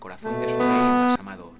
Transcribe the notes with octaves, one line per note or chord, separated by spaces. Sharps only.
B2 A3
B3